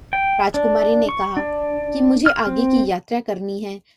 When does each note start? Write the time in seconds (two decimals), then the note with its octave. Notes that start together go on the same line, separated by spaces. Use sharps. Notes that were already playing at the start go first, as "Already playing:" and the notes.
0.13 G5
0.54 D4
1.09 C#6
1.37 D4
2.26 F6
2.47 C4